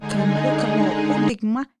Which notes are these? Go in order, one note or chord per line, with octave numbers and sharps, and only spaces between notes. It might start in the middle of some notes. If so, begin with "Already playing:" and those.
Already playing: D3 G#3 D#4 G#4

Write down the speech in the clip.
kelmado kalmo u dhigma